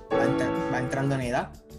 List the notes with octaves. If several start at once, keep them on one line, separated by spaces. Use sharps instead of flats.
A2 E3 C#4 A4 C#5